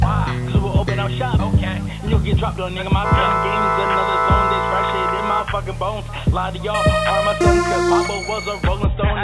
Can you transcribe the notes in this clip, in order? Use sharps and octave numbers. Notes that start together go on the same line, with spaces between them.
G#1
B2
B2
G2
D2
G4 A4 B4 E5 C6
D#5
F4
C#7